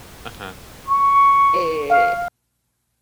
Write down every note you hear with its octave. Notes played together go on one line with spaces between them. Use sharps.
C#6
F5